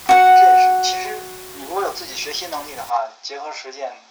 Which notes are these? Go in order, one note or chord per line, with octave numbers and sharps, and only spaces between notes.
F#4 F#5